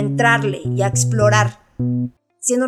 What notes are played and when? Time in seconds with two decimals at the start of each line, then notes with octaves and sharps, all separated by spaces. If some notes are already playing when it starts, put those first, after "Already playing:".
Already playing: C#3
0.65 B2
0.93 B2
1.21 A#2
1.79 B2